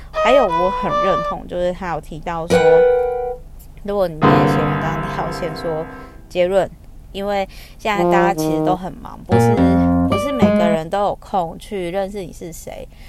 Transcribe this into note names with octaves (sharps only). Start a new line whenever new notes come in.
D#5
B4
D5
A#4 B4 C#5 F#5 G5
C2 G2 D3 A#3 G#4
F3
D#3
A#2
F2
D5
G#3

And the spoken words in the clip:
还有我很认同，就是他有提到说。如果你今天写文章，你要先说结论，因为现在大家其实都很忙，不是不是每个人都有空去认识你是谁，